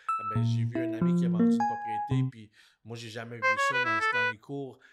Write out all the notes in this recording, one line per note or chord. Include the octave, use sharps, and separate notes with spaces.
E6
A#2
E4
F3
A#3
G#5
C3
C5
C#5
B4
E4
A4
B4